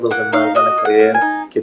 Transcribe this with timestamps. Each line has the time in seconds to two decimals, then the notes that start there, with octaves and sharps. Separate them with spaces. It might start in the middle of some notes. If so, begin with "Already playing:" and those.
0.11 A#3 F#5
0.33 D#4 F5
0.55 F#4 D#5
0.78 A#3
0.85 F#5
1.00 A#3
1.15 G#5
1.21 D#4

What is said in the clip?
los demás van a creer que